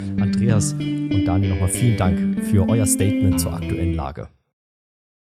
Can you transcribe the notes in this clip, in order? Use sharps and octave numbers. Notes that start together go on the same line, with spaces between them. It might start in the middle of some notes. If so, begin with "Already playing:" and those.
Already playing: G2
G3
D3
D4
D4
G2
G2
G3
A3
C4
C4
E2
E3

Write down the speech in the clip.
Andreas und Daniel nochmal vielen Dank für euer Statement zur aktuellen Lage.